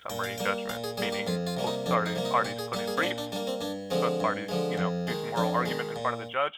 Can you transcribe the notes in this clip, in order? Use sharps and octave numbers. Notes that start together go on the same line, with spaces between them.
A#2 G5
F5
G3 A#3 G5
A#2 F5
G#4
G3 A#3 G#4
G4
F2 F4
F4
C3 G3 A#3
D#4
F2 D4
D#4
C3 G3 A#3
D#4
A#2 G4
G#4
G3 A#3 G4
G#4
C4
A#2 D4
D4
G3 A#3 D4
C4
G2 D4
D3 F3 G#3 C4
G2
D3 F3 G#3
F2
D#3 G#3
F2 D4
D#3 G#3
A#2